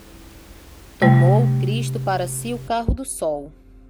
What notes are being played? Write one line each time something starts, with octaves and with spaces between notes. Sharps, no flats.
C3 G3 A3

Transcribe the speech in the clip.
Tomou Cristo para si o carro do sol.